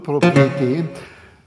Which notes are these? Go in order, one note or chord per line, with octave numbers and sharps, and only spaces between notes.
F3
C#3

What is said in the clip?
propriétés.